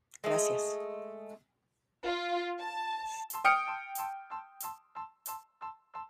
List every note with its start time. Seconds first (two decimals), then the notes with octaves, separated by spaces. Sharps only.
0.24 G#3 A3 D#5
2.05 F4
2.58 A5
3.44 G5 D#6 F6 C#7 D7